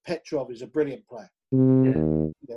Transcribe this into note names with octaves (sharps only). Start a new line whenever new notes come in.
C3
D#2